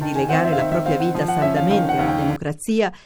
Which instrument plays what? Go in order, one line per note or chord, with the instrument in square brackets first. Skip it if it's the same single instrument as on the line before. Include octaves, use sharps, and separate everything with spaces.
[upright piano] D#3 [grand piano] A5
[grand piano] G#5
[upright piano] C4 [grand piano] F#5
[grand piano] E5
F5
[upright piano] D#3 [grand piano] E5
[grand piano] E5
[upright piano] C4 [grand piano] F5
[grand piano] F#5
[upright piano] F3
[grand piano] F#5
[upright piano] C#4 [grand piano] E5
[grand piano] F5
[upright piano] D#3 [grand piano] F5
[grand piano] F#5
[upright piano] D#2
[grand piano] G5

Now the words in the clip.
di legare la propria vita saldamente alla democrazia,